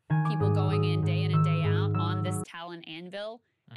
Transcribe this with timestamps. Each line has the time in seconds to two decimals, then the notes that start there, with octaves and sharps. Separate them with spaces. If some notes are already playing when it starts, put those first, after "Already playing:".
0.10 D#3 G#5
0.25 D6
0.40 G#2 D#6
0.56 E6
0.71 G#2 D#6
1.02 G#2
1.33 D#3 E6
1.64 G#2
1.94 F#3 E6
2.25 F#3